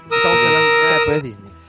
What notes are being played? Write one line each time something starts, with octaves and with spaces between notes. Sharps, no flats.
A#4 D#6 E6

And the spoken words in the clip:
Estamos Pero- hablando. Ah, pues es Disney.